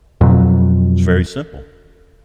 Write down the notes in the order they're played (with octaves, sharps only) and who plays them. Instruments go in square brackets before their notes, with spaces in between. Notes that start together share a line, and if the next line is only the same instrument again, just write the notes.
[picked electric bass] F2 B2 F#3